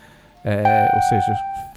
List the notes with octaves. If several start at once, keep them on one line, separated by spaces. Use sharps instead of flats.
F#5 G5